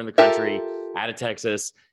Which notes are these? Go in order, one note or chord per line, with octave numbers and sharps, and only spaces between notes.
F4 G4 A4 A#4 E5